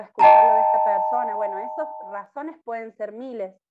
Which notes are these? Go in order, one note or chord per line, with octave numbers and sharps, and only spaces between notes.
D#5 G5 A5 A#5